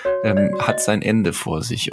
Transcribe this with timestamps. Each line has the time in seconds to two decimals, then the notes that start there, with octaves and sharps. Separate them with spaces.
0.05 F#4 C#5
0.37 D5
0.53 F#4
0.69 D#5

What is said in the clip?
ähm, hat sein Ende vor sich.